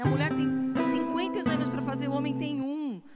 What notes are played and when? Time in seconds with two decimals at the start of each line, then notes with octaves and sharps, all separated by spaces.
0.05 D3 D#3 G4
0.31 C4
0.75 B3 C4 E4 B4
1.46 C3 A3 B3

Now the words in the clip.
A mulher tem 50 exames para fazer, o homem tem um,